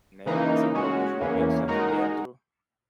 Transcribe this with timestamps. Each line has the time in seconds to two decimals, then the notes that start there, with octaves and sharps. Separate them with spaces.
0.26 C#3 E3 A#3 D#4
0.74 G#3 C#4 F#4
1.21 E2 C#3 E3 A#3 C#4
1.68 G#3 D#4 F#4 A#4